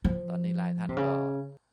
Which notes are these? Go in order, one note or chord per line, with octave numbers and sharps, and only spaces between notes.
F3
C3
C#3